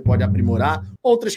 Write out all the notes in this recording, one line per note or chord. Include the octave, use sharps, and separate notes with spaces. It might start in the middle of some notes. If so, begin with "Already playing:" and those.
F#2 A2 F3 G3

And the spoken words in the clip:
pode aprimorar, outras